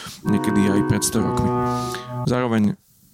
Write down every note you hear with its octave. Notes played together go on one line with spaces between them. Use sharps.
C#3 B3 D#4 F#4
C#2 B2 B3 F#4
B2 B3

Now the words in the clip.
niekedy aj pred 100 rokmi. Zároveň